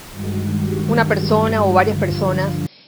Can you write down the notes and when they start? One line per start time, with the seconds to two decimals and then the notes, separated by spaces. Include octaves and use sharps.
0.11 G2 D#3 G#3 F#4
0.52 G4
0.94 G4
1.77 G2 D3 F3 F4
2.19 F4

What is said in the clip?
una persona o varias personas